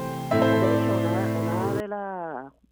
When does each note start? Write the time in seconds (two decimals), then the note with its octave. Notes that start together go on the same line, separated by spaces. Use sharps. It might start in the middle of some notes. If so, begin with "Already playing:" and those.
Already playing: C3 E3 A3 C5 G5
0.31 A2 A3 C4 E4 E5
0.42 C5
0.52 A4
0.63 D5
0.79 D5
1.59 C3 A3 E4